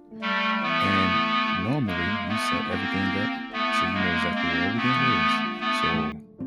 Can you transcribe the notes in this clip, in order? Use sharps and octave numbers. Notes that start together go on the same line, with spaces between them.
G3 A3
A3 B3
G#3 A#3
A3 B3
A#3 C4
A3 B3
G#3 A#3
A#3 C4
A3 B3
A3 B3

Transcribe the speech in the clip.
And normally you set everything up so you know exactly where everything is. So